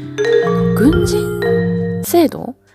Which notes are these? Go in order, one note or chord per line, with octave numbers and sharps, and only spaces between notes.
G#4
A#4
G#4
A#2 F3
F4
G#2 F3 A#4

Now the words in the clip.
あの軍人制度